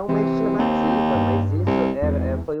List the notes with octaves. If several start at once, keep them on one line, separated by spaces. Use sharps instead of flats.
C3 E3
D#2 C4
G2
C2
G#1 E2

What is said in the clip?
uma estimativa, mas isso era, é, foi